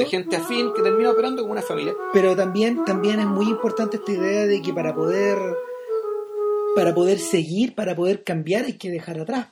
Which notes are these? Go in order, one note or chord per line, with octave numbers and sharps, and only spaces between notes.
E4
E4
F#4
G#4
A4
B4
B4
A4
G#4
F#4
E4
F#4
G#4
F#4
D#4
C#4
D#4
A4
B4
A4
G#4
F#4
E4
C#4
C#4
B3
G#4
A4
B4
A4
G#4
G#4
E4